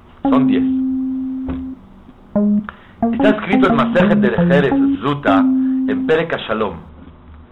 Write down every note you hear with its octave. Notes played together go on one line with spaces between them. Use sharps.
C#4
C4
G#3
A#3
C#4
C4
A#3
F#3
G#3
F3
C#4
C#4
C4